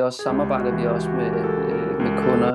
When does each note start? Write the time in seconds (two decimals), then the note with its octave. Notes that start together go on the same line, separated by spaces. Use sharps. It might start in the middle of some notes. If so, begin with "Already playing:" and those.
0.19 G#4
0.29 C#2 G4
0.57 F#4
0.71 E3
0.86 G4
1.06 F#4
1.15 C#2 G4
1.33 A#4
1.44 A4
1.57 C#3
1.71 A#4
2.00 C#2 A#4
2.22 A4